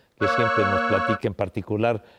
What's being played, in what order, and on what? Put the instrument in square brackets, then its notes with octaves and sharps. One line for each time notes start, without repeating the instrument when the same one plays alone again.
[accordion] A#3 C#5 C#6 E6 F#6